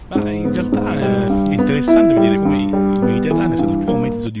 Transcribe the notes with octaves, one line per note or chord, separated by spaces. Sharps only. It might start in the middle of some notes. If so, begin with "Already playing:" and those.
G#2
B3
G#2
G3
G2
B3
E4
G3
G2
G3
B3
E3
G2
A#3